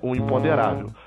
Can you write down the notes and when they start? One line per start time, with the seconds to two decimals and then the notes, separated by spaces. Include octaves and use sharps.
0.18 A2 C#3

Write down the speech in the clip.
Um imponderável.